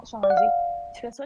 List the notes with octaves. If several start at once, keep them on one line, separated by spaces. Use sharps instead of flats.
D5
F#5
F5